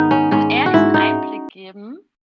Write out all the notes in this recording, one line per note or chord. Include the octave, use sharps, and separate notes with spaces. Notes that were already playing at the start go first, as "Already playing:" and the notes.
Already playing: G#2 D#3 B3 D#4
C#4
G#2 C#4
F#4
G#2 E4
D#4